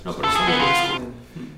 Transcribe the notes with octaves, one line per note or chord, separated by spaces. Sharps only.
A4
G#4
B3
F4